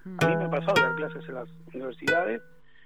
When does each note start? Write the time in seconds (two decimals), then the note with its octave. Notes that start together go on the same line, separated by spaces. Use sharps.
0.21 E3
0.76 A#4
2.07 B4